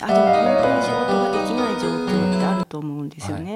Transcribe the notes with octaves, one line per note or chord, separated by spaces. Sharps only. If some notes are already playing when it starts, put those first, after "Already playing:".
G3 E5 F#5
D#5 F5
D#4
C#5 D#5
A#2
B4
B3
G3
D#4
B3 A#4
G#4
F#3
E4